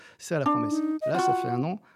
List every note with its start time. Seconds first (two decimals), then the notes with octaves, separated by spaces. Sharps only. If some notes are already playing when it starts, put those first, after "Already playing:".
0.46 D4
0.70 D#4
1.01 D#5
1.14 F4 F#4 F#5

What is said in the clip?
C'est ça la promesse. Là, ça fait un an